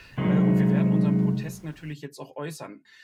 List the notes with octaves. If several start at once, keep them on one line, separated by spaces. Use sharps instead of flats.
C3 F#3 G#3 A3 D#4